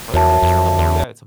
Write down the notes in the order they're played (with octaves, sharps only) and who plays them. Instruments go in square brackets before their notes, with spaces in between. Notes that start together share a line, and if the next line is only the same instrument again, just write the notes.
[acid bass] E2 [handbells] F#4 A#4 C#5 E5 A5
[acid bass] E2
F2
E2